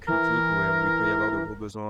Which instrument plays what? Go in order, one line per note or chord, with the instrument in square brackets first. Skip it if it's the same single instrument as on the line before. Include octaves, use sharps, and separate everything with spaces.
[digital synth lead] E3 [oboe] A#4